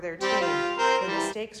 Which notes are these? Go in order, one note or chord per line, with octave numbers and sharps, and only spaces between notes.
G3 C4 G4
F4
C4 A#4 C5
E3 G3